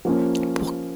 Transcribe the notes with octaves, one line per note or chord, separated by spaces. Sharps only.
F3 A#3 C#4